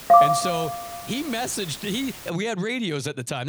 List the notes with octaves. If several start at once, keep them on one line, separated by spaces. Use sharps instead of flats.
F5 D6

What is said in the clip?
and so he messaged he we had radios at the time.